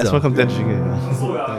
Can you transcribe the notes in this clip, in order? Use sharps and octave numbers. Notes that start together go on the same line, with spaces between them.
C3 F3 G3 B3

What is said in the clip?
erstmal kommt der Jingle, ja. Achso, ja.